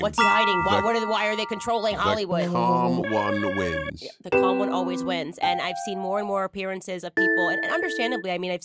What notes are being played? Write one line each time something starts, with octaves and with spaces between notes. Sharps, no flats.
A#5 D6 F6 B6 E7
F3
C#5
C4 G4 B4 E7
F5 G5
E4 A4 A6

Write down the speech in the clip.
What's he hiding? Why, the, what are why are they controlling Hollywood? calm one wins. Yeah, the calm one always wins. And I've seen more and more appearances of people, and, and understandably, I mean, I've